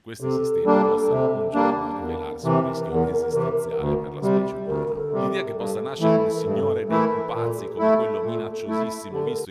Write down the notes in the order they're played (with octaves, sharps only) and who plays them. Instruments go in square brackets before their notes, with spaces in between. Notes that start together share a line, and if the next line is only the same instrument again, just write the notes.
[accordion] C3 [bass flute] A4
[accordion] G3 A#3 D4
C3
G3 A#3 D4
[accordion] E2 [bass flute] A#4
[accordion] C3 E3 [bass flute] A#4
[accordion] E2
C3 E3
D2
C3 G3
[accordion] D2 [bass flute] A#4
[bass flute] A#4
A4
[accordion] C3 G3
[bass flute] G4
A#4
[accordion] G2 [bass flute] A4
[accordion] E3 A3 E4 [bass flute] A4
[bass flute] A#4
[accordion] G2 [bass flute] A4
[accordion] E3 A3 E4 [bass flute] A#4
[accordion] A#2 [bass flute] A#4
[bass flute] A4
G4
A4
[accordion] A3 E4
A#2
A3 E4
[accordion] D3 [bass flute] G4
[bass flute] A#4